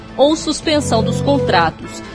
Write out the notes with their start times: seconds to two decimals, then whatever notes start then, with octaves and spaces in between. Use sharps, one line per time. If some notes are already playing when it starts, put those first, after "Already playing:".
0.60 F#1 B3
0.97 C5
1.35 B4